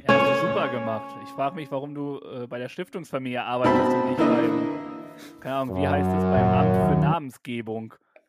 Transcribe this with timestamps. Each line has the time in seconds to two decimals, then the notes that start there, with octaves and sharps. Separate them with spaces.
0.09 C#4 C#5
3.64 B2 C4 E5 A5 B5
4.18 D3 E3 A#3 E4 B4 D#5
5.71 F#2
6.37 D#2 A#2
6.82 D#3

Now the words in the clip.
Ja, hast du super sagen. gemacht. Ich frage mich, warum du äh, bei der Stiftungsfamilie arbeitest und nicht beim, keine Ahnung, wie heißt es, beim Amt für Namensgebung.